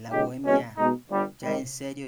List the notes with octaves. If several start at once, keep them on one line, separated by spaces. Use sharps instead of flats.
C#2 C#3 G#3 D#4 G4
E2 B2 G#3 C#4
B2 G#3 D#4
G1 G2 G3
G#2 D#3 G3